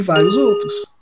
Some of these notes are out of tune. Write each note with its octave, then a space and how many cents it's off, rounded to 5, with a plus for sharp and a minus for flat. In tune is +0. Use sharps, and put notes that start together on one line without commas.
G#4 -20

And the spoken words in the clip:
vários outros,